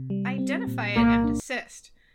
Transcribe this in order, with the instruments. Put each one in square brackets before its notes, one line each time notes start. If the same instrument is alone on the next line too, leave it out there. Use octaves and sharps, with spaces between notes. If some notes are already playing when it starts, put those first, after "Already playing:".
Already playing: [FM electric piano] C3
G3
C4
A#2
[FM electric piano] C2 [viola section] A#3
[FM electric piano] D4